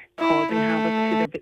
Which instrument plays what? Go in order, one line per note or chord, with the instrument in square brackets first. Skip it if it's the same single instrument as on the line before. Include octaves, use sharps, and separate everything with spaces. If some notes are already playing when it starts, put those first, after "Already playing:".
[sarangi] E4
A3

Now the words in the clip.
causing havoc to their